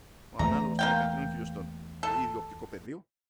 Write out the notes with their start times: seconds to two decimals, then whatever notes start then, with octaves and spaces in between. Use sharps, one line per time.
0.39 E2 A3 A#5
0.79 A#3 F5 G5
2.03 A4